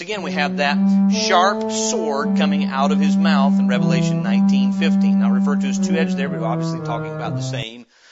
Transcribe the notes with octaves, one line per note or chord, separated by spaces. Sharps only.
F#3
G3
A3
G3
G3
E3
G3
G3
F#3
E3
D#3
C3